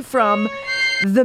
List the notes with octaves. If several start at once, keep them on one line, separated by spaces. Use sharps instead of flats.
C#5
G6 C7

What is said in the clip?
from the